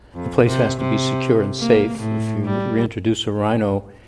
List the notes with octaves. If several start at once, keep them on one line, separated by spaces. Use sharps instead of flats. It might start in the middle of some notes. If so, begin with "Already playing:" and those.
F2
C3
C3
A#3
A2
G3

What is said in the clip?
The place has to be secure and safe. If you reintroduce a rhino